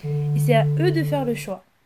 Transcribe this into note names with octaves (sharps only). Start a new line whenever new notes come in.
D3